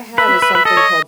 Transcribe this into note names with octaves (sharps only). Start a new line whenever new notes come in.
B4 E5
B4
B4
A4 D#5
C#5